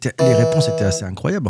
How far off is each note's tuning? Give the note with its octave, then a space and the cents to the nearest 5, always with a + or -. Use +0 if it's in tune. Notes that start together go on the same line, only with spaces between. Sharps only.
E3 -30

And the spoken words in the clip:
les réponses étaient assez incroyables.